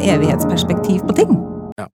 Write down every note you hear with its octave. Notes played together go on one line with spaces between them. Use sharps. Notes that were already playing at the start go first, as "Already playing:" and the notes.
Already playing: F1 F2 C4 D4
D3 G#3
F2 A#3
D3 G#3
F1
F2 G#3
F1
A#1 G#3
A#1
A#1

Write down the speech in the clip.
evighetsperspektiv på ting.